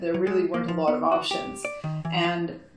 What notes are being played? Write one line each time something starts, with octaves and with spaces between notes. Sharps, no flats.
F#3
G#3
A#3
F3
B3
F#4
G4
D5
D#3
E3
F5